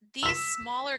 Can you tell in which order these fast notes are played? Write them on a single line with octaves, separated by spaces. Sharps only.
E6 B6 E7